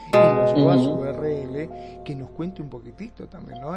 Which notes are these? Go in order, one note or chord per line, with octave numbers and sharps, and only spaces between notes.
B2 G#3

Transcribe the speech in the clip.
y lo llevó a su URL, que nos cuente un poquitito también, ¿no?